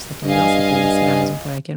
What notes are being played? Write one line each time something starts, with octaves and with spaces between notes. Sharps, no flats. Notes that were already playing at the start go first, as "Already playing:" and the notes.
G2 D#5 F5 G#5